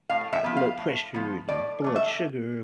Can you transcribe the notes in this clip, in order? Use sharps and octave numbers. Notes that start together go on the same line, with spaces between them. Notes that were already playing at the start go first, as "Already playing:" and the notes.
A2 F5
E5
F3 B3
F5
A2
F3 B3
A2 D5
E3 A3
E5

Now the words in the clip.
high blood pressure and blood sugar.